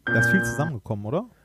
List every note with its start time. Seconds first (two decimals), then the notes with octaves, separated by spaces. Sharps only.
0.07 A#2 G6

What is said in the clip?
Da ist viel zusammengekommen, oder?